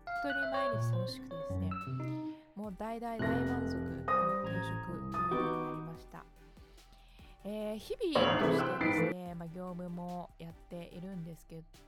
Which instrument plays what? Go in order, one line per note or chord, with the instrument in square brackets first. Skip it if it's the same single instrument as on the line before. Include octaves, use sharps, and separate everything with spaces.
[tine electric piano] F5
F#6
E5
C#5
A#2
C5
C4
C#5
F#2
E6
C3
D#4
[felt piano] F1 A#4 A#6 [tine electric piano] F2 C3 F#6
[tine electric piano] G3 [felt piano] C5 D#6 A#6
[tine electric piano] A1 A#5 G#6
C2
[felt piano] D#6 [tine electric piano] A6
[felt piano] B3 D#4 F#4 [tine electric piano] C#6 D6 G6
[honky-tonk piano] D2 C#5 F#7
G#1
C3 E3 A3 E4 G#4
C5 G5 E6 F#6
G2 D#4 A6 B6 C7 D7
E3 F3 A3